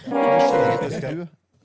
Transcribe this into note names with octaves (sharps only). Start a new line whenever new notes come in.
G3 A#3 B3 C#4
D3 F3 A#3 C4 B4 C5